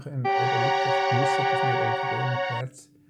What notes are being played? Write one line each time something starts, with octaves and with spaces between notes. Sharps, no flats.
G4 C#5 F#5 A#5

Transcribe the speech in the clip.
kommen, eben wirklich wissen, dass wir Orchideen mit Herz